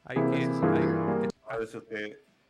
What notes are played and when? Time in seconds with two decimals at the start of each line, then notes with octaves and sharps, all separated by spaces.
0.16 C3 E3 A#3 E4 G#4
0.62 G2 E3 A#3 F4 G#4
1.08 G3 A#3